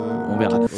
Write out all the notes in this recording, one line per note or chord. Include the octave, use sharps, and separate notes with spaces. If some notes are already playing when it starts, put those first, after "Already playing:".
Already playing: D3 A#3 D4 E5
F#5
A#2 A#3 D4 A#5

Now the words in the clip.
On le verra.